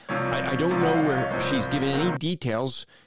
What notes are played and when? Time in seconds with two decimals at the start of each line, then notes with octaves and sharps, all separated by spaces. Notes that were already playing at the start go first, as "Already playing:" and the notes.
0.09 C2 C3 F3 C#5
0.71 C2 C3 F3
0.81 F#5
0.94 F5
1.07 D#5
1.18 C#5
1.31 C2 C3 F3 C5
1.52 C5
1.71 F4
1.92 C#2 C3 D#3 F#3 A#3 F#4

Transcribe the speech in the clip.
I, I don't know where she's given any details